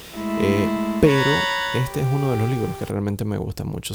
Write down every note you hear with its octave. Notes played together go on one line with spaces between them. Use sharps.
G#3 A3 E4
C#5 A#5 B5 F#6 G#6 A6
G4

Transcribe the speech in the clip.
Eh, pero este es uno de los libros que realmente me gusta mucho.